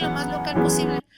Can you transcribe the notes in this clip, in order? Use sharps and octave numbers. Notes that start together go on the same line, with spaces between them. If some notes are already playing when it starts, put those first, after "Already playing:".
Already playing: F#2 E3 G#3 B3 F#5
F#2 E3 G#3 B3